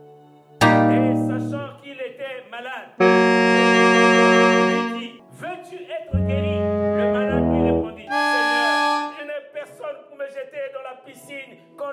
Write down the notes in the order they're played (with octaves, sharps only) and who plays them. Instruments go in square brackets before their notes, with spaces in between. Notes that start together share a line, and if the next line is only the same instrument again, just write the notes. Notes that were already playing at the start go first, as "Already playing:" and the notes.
[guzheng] A#2 G3 A#3 D#4 G4
[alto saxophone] F#3 [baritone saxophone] A#3
[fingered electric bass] F#2 [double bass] G#3
[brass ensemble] E2
[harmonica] D4 G#5